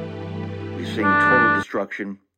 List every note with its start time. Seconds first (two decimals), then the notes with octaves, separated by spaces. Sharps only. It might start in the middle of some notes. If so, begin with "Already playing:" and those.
Already playing: G2 E3 A3 G4 B4
1.01 D4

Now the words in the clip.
we've seen total destruction.